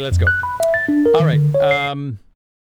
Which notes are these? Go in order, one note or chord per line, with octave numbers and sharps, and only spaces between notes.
F2
F#6
B5
E5
A6
D4
A#4
D#3
D3
C#5
C7